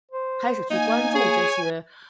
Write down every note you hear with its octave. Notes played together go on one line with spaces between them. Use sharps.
C5
A#3 D#4 G#5
G#4 C#5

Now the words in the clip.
开始去关注这些